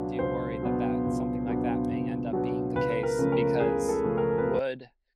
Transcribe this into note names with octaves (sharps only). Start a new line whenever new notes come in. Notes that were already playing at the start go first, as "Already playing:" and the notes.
Already playing: C#2 B2 F#3 B3 D4
C#2 C5
B2 F#3 B3 D4
C#2
B2 F#3 B3 D4
C#2
B2 F#3 B3 D4
C#2 B4
A#4
C#3 F3 A3 C#4
A#4
C#2 G#4
A4
C#3 F3 A3 C#4
A#4
B4